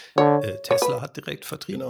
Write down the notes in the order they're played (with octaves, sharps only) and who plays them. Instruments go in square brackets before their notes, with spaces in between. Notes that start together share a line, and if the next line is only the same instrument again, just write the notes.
[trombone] D3 [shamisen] C#5
[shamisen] C#5
B4